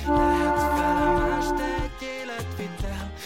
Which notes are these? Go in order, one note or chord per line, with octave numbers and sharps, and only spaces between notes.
D4 F4 A5 F#6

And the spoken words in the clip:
Lehet fele más, de egy életvitel.